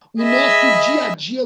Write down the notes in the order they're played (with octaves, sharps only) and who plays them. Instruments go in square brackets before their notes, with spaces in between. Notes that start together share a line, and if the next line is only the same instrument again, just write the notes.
[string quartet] G#4 D#5 E5 B5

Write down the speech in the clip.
o nosso dia a dia